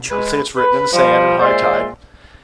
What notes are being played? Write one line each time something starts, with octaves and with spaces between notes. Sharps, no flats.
G#3 B4
B4
F3 G3
A#2 G#3 C5 D5 E5 C6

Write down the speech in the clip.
Sure. Let's say it's written in the sand at high tide.